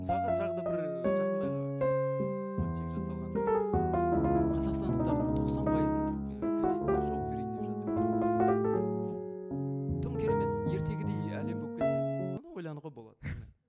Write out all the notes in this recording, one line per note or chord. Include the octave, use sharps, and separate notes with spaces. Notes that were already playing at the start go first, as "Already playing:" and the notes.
Already playing: F#2
F5
F3 E5
F3 D#5
G3 C#5
C#3
C#3 C5
G3
E2
G3
G3 A#4
A4
G#4
E2 F#4
F4
C#2 E4
F4
E4
C#2
B2 E4
D#4
D4
D#4
C#2
F3 D#4
G#3
G#3 E4
F#4
F4
D2
G4
F#4
A2
G#3
E4
A2 F4
E4
F4
A2 F#4
G4
A4
F#3 G#4
F#3
C#3
E2
A4
G#2 A#4
D#3
G#2
A#3
C#3 E5
F#3